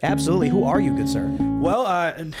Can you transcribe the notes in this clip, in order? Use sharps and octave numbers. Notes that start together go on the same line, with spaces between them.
D2 D3 C#4
B3
D2 C#3 C#4
A1 A2 C#4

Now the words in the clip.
Absolutely. Who are you, good sir? Well, uh,